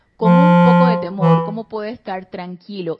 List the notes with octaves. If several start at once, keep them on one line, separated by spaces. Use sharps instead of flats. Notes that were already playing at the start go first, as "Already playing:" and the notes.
F3
E3